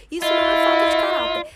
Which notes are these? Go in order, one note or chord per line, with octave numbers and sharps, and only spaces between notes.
E4 F4 D#5